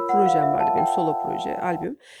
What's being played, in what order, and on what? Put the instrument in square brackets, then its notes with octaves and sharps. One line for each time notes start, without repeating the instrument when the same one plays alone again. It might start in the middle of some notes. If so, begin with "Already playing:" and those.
Already playing: [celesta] F4 A#4 C#5 B5 E6
F#5
F5
E5
A5
G5